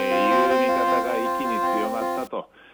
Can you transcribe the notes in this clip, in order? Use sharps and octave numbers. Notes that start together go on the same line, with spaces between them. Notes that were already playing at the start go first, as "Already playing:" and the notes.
Already playing: C4 C5
F4
C4
C4
F4
C4
C4
F4
F4
C4
C4
F4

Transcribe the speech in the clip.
いう見方が一気に強まったと。